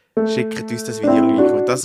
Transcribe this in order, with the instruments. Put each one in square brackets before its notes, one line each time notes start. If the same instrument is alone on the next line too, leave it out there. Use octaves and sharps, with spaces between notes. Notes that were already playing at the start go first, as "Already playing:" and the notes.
[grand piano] A3
D4
C4 E4
D4 F#4